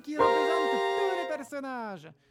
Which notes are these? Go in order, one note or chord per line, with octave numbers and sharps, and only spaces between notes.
G4 A#4 C5 F5 A#5 C6